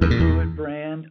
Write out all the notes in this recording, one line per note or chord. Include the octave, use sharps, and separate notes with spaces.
E2
A#2
E2